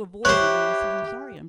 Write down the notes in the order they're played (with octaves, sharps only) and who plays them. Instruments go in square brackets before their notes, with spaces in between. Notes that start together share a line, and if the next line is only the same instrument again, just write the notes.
[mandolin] E4 [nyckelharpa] G4 [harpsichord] C5 C#5 [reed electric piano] F#6